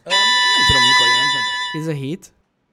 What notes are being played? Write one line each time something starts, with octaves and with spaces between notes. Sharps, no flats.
B5 A6